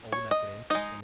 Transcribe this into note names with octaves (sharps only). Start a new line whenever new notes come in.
C#5
D#5
G#3 D#4 D#5